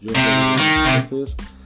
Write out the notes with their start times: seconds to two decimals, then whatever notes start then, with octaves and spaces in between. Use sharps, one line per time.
0.15 C3
0.58 D#3
0.85 C3